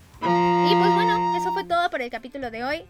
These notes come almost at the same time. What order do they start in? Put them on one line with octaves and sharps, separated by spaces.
F3 B5 A#5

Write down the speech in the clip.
Y pues bueno, eso fue todo por el capítulo de hoy.